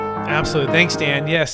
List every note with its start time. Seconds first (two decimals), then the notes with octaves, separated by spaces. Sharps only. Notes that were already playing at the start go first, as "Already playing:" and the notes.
Already playing: G#1 A4
0.16 G#1
0.29 F4
0.42 D#3
0.67 G#2 D#4
0.94 D#3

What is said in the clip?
Absolutely. Thanks, Dan. Yes.